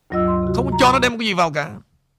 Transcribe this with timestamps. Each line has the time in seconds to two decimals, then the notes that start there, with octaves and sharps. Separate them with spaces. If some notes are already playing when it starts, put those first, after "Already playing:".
0.10 D2 G2 F#3 F4 D#5 E6
0.28 C6
0.43 C3 F#4
0.72 A#5